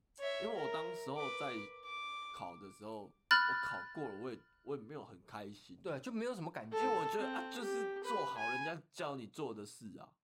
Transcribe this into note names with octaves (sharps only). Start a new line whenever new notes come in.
C#5 E5
A#4
B4 D6
D6
B5 F6 F#6 A6
A4
C4
G4
B4
G#5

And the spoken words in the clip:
因为我当时候在考的时候，我考过了，我也我也没有很开心，对，就没有什么感觉，因为我觉得啊，就是做好人家教你做的事啊。